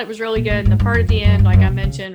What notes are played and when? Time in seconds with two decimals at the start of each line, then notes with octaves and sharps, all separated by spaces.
0.36 A#2
0.51 A2
0.65 G#2
0.80 G2
0.94 F2
1.09 F2
1.24 F#2
1.39 G2
1.53 F#2
1.68 B2
1.83 C#3